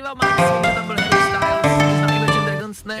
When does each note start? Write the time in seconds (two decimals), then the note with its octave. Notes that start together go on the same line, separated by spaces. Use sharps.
0.22 G4
0.38 F3
0.63 F5
0.98 F#5
1.12 G4
1.42 E4
1.64 D3
1.80 A4
2.08 A5
2.28 D5